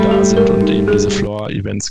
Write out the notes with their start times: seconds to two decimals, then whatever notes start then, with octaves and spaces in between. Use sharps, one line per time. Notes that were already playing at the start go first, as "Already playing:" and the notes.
Already playing: G3 A3
0.11 G4
0.37 A#4
0.62 D#4
0.88 G#4